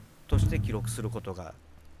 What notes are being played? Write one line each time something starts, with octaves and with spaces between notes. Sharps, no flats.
G2
A#2